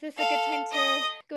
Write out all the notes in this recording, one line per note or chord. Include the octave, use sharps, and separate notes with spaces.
A4 F5
D#5 D#6